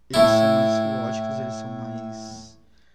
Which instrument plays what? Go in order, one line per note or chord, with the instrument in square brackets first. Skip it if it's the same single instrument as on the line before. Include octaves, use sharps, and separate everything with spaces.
[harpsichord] A2 E4